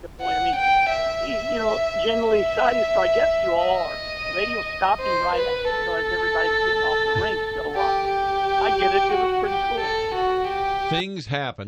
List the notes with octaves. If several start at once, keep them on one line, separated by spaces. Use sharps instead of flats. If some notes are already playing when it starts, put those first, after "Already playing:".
F#5
G5
E5
E5
D#5
C5
B4
A4
G4
G4
F#4
G4
A4
F#4
G4